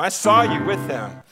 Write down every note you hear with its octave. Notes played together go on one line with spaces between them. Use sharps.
A2
G2
C3